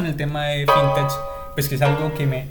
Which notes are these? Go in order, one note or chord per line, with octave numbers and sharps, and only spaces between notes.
C#5 D#5 G5 B5
A#3 D4